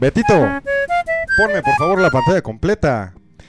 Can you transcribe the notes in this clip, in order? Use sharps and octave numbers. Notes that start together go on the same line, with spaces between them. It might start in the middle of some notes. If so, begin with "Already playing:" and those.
G#5
C#4
C#5
F5
E5
G6
D5
G#5
D6
F6
A#5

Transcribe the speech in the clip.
Betito, ponme por favor la pantalla completa.